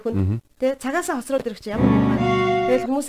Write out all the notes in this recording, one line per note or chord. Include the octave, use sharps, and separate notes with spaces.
D2 B2 G3 A3 C#4
F#4 F5